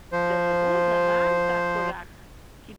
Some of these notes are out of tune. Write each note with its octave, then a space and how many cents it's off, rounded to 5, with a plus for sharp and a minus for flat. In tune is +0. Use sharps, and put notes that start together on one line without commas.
F3 +0 C5 +0